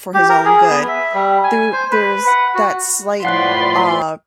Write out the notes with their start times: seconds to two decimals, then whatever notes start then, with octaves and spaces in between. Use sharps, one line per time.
0.14 G4
0.29 A#4
0.45 G#4
0.70 B3
0.88 E5
1.14 G3
1.44 G#5
1.72 C5
1.91 B4
2.27 F#5
2.54 F#4
3.23 A2 F3 B4 D5 F5 F#5 C6 F#6